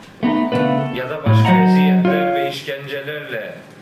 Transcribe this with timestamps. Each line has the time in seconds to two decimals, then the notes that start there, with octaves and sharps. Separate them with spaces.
0.23 A3 B3 D#4
0.52 C#3 A3 B3 D4 B4
0.79 A4
1.26 A2
1.45 F#3 C5 D#5 F#5 A#5
2.05 F4 C#5